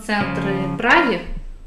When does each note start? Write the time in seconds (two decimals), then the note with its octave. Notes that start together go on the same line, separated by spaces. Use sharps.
0.21 C#3 F3
0.90 F#3 C#4 B4 F5 A#5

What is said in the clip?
цэнтры прагі